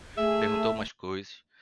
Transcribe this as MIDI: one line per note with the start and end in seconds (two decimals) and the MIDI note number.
0.18 0.80 57
0.18 0.63 68
0.18 0.73 76